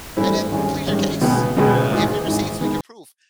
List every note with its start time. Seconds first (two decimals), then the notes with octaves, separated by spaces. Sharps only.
0.17 G2 E3 A3 C4 E4
0.51 G#1 G2 D#3 G#3 C#4
0.86 G#1 G2 D#3 G#3 C#4
1.21 C#2 B2 G#3 B3
1.57 C#2 B2 G#3 B3
1.91 G#1 G#2 E3
2.26 G#1 G#2 E3
2.61 D#3 G#3 B3